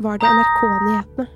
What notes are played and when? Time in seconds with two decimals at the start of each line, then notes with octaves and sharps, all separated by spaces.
0.21 A#5 D#6 G6 A#6